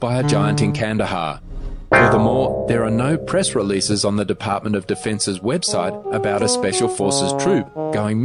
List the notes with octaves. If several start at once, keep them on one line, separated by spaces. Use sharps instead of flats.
D3
C2 G#2 G#3 A3 F4 G5
G#3
G4
B3
F#4
C#3
D#3